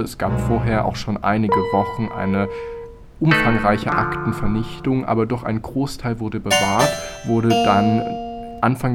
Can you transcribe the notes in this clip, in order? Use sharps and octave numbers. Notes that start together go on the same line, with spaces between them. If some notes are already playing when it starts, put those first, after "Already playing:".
C2 G#2 B2 F#3 G#3
A#4 B5
A3 D#4 A4 B4
D3 F3
D5 F#5 A#5 C6
G4 D5 E5
A#3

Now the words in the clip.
es gab vorher auch schon einige Wochen eine umfangreiche Aktenvernichtung, aber doch ein Großteil wurde bewahrt, wurde dann Anfang